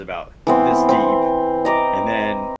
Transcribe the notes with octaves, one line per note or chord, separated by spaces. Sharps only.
E3 B3 C4
C4
D#5 A#5 D6